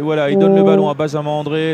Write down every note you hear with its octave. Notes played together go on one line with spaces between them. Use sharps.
G3